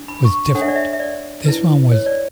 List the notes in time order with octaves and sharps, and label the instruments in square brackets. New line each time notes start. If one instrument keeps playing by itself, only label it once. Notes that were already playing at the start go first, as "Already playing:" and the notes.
Already playing: [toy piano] D4
B5
C#6
D4 A4 C#5 F#5
E5
D5
E5
E5
D5
E4 B4
C#5
D5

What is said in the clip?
was different. This one was